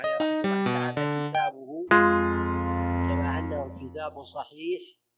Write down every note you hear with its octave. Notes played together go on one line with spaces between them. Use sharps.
D#5
D#4
G3
B2
D3
G5
F2 G#3 F4